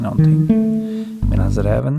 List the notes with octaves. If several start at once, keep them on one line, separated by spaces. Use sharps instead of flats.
D#3
A3
G1